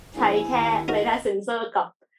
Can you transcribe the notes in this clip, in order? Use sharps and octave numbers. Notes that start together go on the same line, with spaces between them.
A#1 E4 G#5
D#2
D#4 F#4 A#4 D#5